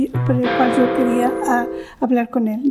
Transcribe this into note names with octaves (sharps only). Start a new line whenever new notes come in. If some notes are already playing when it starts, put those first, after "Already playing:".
B2
E4 G4 A4 B4 C5 F5